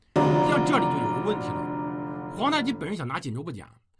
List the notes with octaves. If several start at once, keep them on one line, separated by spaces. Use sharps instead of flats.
F1 D3 F#3 F4 D5 A#5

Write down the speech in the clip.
实际上这里就有个问题了，皇太极本身想拿锦州不假，